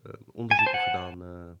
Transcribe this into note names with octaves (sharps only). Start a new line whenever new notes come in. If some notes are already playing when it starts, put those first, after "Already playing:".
G#5
A5
C5
F#5